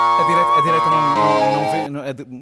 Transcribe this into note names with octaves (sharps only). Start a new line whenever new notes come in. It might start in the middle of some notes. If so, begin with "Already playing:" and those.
Already playing: A#2 C#6
A#2
A#2
G#2 C6
G#5
G5